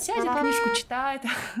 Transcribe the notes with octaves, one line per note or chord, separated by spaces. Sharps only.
A#3
B3
D4
A#4